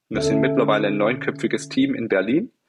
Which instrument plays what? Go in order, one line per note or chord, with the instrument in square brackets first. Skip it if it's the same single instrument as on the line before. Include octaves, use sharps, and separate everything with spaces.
[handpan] D3 C#4 A4 E5